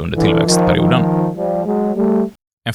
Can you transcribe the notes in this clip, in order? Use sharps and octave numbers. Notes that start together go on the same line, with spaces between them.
D3 E3
D#3 F3
D#3 F3
F3 G3
F#3 G#3
G3 A3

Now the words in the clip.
under tillväxtperioden. En